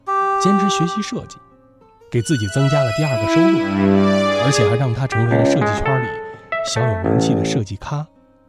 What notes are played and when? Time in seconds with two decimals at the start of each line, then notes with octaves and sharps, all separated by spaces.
0.08 G4
2.16 F#6
2.47 E5
2.79 D#7
3.11 E4
3.55 G2
3.91 D5
4.24 G#4
5.12 G4
5.31 C#2
5.61 G#3
5.86 A4
6.52 E5
6.76 A3
7.04 A1